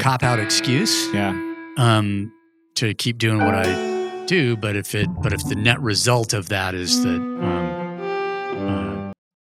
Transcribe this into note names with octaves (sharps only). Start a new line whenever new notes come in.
E4 G5
A3 G5 F#6
F#4
E3 F3
F2 D3
D3 B3 C#4
B3
F3
G4
G2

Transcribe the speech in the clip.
a cop out excuse yeah. um to keep doing what i do but if it but if the net result of that is that um uh